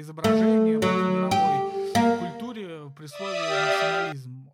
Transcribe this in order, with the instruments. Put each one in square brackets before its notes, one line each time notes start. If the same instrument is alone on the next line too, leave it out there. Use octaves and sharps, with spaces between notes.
[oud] A3
F#3
G4
A#3
[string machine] D5 E5 D#6
[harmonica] G4 F5